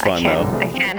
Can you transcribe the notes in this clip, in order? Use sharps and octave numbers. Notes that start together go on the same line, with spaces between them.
D#4 F4 G4 A4 B4 E5
B1 G#2 D3 F3 B3 D#4
C3 F3 A3 D4 G#4 B4
F3 C4